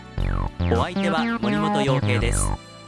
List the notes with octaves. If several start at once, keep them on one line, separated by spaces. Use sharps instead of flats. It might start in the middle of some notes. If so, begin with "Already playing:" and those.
F#1
F2
G3
A#3
G#3
C#3
G#2
G1